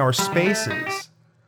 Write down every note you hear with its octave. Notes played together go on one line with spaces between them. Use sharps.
G3
D#3
A3
D#4
G4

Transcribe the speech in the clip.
our spaces,